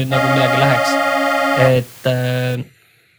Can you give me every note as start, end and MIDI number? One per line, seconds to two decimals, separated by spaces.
0.11 1.67 61
0.11 1.67 75
0.11 1.67 77